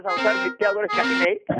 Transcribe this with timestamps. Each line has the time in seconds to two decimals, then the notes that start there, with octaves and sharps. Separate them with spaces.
0.08 G#4
0.18 C4 A#4
0.61 A#4
0.89 G#4
0.94 A#3
1.02 C4 A#4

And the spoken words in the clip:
संसार मिथ्या वगैरे काही नाही.